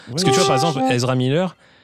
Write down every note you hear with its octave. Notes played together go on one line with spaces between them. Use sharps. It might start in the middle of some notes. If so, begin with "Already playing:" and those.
G4
C4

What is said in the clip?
Parce que tu vois, par exemple, Ezra Miller,